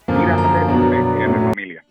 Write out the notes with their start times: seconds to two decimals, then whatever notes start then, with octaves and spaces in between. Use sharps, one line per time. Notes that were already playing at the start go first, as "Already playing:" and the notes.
0.08 F#2 D3 F3 A#3
0.38 A#5
0.67 B2 F#3 B3 D4
1.26 A2 F#3 A3 C#4